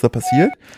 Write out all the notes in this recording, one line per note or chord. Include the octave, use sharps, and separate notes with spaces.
F#5